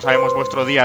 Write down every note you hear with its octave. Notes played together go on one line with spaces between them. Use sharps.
B4
C5
C6